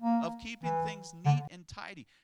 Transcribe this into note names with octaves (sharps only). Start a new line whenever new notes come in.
A#3
E3
D3